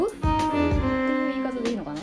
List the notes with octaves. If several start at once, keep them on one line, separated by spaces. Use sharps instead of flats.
D#4
D4
C4